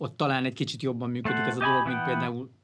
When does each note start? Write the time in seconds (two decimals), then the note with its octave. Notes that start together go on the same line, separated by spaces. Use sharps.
1.25 A3 A4 C5 F#5
1.61 G4 D#5 G#5 B5
1.86 E3 B3 F#5 G5